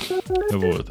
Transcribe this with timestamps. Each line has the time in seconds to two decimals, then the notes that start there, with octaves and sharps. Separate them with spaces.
0.10 F#4
0.30 F#4
0.41 G#4
0.62 A4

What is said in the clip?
Вот.